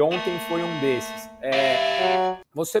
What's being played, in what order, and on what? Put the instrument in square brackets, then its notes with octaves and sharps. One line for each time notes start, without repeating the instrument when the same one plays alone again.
[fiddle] A3 A#3
[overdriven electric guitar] G4 F5 [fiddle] D5 G#5 [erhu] E5
[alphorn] F#3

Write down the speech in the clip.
ontem foi um desses. É, você